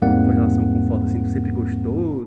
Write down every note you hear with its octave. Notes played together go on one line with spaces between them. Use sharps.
E2 G#2 G3 A#3 C4 F#5